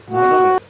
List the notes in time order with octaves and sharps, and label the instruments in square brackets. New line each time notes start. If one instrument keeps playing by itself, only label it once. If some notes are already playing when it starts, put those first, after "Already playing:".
[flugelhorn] F#4